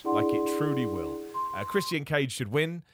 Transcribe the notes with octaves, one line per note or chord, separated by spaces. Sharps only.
D4 E4 G#4 D5 F#5 C6
C6